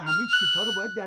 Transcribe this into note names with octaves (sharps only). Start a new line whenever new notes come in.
F6
F6
F#6